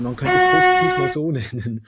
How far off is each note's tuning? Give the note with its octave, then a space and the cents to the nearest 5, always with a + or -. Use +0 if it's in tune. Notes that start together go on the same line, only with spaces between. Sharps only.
F#4 -15